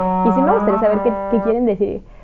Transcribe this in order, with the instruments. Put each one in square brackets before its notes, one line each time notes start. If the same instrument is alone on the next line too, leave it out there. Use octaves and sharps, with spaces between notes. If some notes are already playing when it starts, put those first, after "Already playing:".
Already playing: [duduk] F#3
G3
G#3
A3
G#3
G3